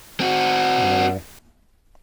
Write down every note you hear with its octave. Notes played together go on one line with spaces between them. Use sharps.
C4 F#4